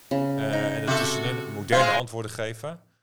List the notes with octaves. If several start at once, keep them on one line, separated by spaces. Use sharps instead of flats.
C#3
D#4
C3 F#4 A4
G#3 F4 C5 F5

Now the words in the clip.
eh, en ertussenin moderne antwoorden geven.